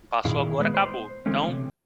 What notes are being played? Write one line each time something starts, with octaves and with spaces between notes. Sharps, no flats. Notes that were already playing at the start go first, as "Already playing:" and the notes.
A#2 D#3 E4 G#4 F5
G#3 B3 B4
C5
D3 E3 G#3 A3 C4 C#4
C3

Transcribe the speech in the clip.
Passou agora, acabou. Então,